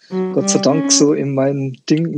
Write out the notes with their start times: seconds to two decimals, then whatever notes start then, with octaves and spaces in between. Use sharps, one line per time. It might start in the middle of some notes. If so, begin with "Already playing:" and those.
0.11 F#3
0.40 G3
0.69 C#4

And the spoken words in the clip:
Gott sei Dank so in meinem Ding.